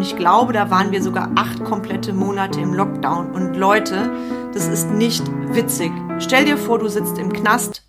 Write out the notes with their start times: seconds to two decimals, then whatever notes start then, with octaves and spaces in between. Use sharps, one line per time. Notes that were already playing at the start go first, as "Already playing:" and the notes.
Already playing: C#4 A4
0.11 A3
0.40 A#2
0.71 F#3
1.01 A#2
1.31 A#2
1.60 A3
1.90 A#2
2.20 G3
2.51 D3
2.81 C4
3.10 C4
3.40 C4
3.70 E4
4.00 B3
4.30 B3
4.60 E3
4.89 B3
5.19 C#3
5.50 B3
5.79 F3
6.09 E4
6.38 G#3
6.69 G#3
6.99 F3
7.29 G#3